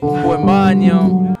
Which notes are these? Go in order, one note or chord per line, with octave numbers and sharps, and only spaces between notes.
D3
D3
G2
G2
F#3
F#3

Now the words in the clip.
Un buen baño,